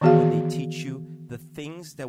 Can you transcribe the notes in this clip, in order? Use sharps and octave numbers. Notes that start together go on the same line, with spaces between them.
D#3 E3 B3 F#4 G#4 F5